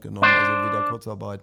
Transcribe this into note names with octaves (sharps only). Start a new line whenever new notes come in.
D4 C5